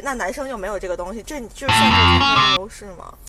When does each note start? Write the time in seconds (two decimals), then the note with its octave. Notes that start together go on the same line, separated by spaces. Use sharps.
1.69 A2
1.91 F2
2.21 C#4
2.36 C3